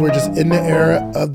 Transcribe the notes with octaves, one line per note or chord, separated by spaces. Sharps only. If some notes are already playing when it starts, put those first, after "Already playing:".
Already playing: E3
D#5
G2
E3 C5
B4
A2
F#5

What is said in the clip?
we're just in the era of